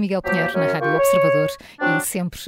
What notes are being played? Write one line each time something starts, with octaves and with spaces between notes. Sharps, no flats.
F3 F#3 A#3 G4
F#2 C#4
A#3 F4 G4 G5 C#6
C#5
F#3 C4 D4